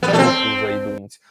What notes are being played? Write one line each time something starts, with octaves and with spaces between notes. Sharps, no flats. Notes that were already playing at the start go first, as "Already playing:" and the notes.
B3
G3
A3
C4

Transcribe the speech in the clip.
grupos aí do índice.